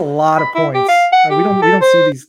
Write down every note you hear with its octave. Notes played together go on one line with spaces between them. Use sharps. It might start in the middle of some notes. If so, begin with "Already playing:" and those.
B5
E4
G4
F5
F#5
G4
A4
C5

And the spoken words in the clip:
lot of points. Uh, we don't we don't see these